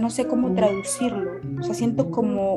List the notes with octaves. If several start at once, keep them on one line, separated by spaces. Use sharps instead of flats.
D#4
F#3
C#6
C#5
F5
G4
C#3
F4
C#3
E3
B3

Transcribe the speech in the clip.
no sé cómo traducirlo. O sea, siento como